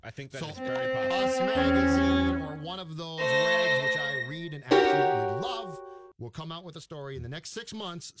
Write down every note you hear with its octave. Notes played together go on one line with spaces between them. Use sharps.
C4
E2 C#4
A3 C5 A#6
F#4 G4 A#4 C#5